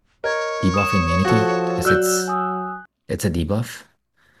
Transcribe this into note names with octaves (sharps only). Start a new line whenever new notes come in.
A#4 C#5 D#5 G#6
D#6 E7
F3 F#4 A4
F#3 F#4 D5 E6 F#6 G6
G#5 D#6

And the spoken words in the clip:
debuff immunity because it's it's a debuff.